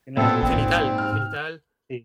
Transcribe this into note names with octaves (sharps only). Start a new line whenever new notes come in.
A#2 B3 C4 A4
A1 C4
G#2
F6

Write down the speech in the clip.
Tiene las dos cenital, vistas. cenital